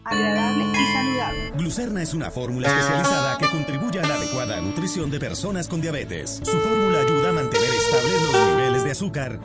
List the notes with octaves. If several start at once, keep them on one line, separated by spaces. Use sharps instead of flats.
G#2 D3 G#3 C#6 A6 F#7
D7 G7
G#5 B5 C6 C7 F#7
C#3
C#4
D5
D4
A4
A#4
G4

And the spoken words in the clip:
agradable y saludable. Glucerna es una fórmula especializada que contribuye a la adecuada nutrición de personas con diabetes. Su fórmula ayuda a mantener estables los niveles de azúcar